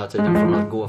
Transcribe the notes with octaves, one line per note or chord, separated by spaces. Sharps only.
G#3
F3
G#3
F3
G#3